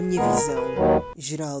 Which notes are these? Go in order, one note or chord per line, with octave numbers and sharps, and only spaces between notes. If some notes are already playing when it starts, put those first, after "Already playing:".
Already playing: G#4
A#2 G#3 B3 A#4
A#4
A#4
B4
D#2 D#3 F#3 B4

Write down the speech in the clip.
minha visão geral